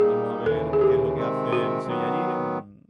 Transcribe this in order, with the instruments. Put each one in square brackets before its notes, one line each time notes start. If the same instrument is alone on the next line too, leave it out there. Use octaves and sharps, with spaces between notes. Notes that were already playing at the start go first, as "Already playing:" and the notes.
Already playing: [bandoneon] A#2 G3 A#3 D#4 [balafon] G#4
[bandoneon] D#2 C#3 E3 [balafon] A4
[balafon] G#4
G4
[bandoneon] C3 D#3 G#3 C4
[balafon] F#4
[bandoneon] D#3 F#3 B3